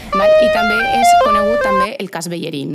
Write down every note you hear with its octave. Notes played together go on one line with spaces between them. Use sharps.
D5
D#5
F5
G5
F5
C5
D5
C5